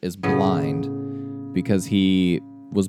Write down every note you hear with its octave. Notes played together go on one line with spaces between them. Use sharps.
A2 C#3 B3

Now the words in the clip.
is blind because he was